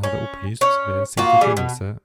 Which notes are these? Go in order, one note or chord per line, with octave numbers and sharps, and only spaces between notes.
C#4
C#4 C#5
A#3 F4 F#4
E3 G3 G#4
B2